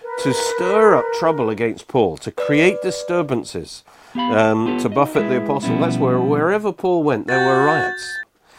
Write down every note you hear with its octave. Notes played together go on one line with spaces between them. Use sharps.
A#4 B4
B4 D5
B3 G4 F5 B5
A5
B3 F4 G4 A4 B4 C#5
D#4 D#5
G#3 E4 G#4 B4 E5
B2 F3 G3 B3 C#4 E4
F#4 G6 A6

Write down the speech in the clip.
to stir up trouble against Paul, to create disturbances, um, to buffet the apostle. That's where wherever Paul went, there were riots.